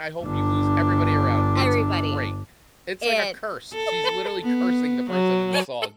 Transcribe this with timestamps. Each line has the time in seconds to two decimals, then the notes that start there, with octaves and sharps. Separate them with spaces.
0.22 G1 D4
3.73 A4
4.43 B3
5.10 F#3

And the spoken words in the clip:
I hope you lose everybody around you. It's Everybody. great. It's like a curse. She's literally cursing the person in the song.